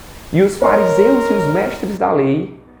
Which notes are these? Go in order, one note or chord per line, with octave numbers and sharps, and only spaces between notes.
A#4 C#5 D#5 C6